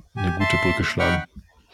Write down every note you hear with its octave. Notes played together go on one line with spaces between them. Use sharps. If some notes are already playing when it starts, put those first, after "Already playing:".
G4 G#5
E5 A5 C6
D#4 F#5 G5 B5 C#6 F6